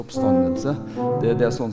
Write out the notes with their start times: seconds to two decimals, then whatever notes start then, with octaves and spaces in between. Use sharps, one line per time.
0.15 G2 C4
0.55 A2
0.96 B2 B3
1.06 D3
1.16 F#3
1.27 F#3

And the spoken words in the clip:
oppstandelse, det, det er sånn